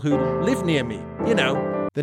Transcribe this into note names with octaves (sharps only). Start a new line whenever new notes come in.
E2 C3 A3 C4 G4 C5
G2 E3 G3 C4 E4 A4
G4 C5
G4 C5
D4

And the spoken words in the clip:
who live near me, you know, the